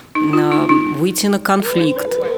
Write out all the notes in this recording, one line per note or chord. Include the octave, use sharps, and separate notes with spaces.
D#4
F4
D#4
D#4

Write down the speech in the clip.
а, выйти на конфликт